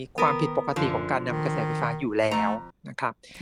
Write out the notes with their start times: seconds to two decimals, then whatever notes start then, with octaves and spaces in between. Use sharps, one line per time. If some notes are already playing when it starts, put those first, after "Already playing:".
0.18 D#3 B3 A#4
0.76 F#2 D3 F3 D4
1.30 D#3
2.31 F2 A3 A#5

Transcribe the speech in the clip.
ความผิดปกติของการนำกระแสไฟฟ้าอยู่แล้วนะครับ